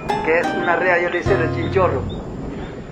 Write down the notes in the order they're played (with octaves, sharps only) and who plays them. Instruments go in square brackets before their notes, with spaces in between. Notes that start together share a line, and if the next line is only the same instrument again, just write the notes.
[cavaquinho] G#4 A5
[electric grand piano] D#4 [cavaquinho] D5 G5
[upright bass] F#2 C#4 [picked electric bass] C3 [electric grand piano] F4 B4 D#5